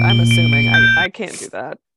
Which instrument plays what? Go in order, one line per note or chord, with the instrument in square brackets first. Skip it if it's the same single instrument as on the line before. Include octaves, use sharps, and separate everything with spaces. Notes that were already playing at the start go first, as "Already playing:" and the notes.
Already playing: [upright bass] A#2 [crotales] D7
[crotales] G7
D7
D7
G6